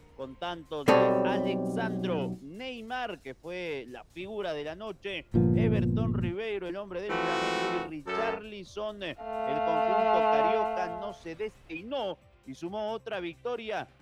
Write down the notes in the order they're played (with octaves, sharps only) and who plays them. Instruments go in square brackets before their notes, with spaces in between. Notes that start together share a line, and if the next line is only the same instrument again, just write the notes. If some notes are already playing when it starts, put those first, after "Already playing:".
[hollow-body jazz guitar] B1 G3 C4 A4 C#5 D#5
[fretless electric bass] G1 A#2 F3 B3
[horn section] E3 F3 A3 C4 F#4
F#2 A4
[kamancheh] A3 F5